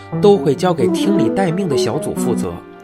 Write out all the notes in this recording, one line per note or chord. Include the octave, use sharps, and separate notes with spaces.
E3
C#3
F#3
E3
F#3 F#4
E4
D4
G#3 E4
A3
B3
A3
G#3 F#4
G#3
F#3 B3